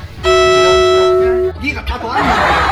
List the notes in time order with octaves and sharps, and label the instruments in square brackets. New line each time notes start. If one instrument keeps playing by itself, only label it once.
[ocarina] F#4 [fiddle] E5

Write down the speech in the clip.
你记得要 P 哦。呃，你个打断的，